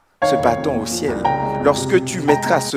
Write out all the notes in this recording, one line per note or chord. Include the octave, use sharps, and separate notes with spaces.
D#3 C#5 F5
F1
F2
A#2
F3
C2
C#3 G5 A#5
G#3
F2
C3
C3
C3
G#3 G5 A#5
G#3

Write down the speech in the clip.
ce bâton au ciel, lorsque tu mettras ce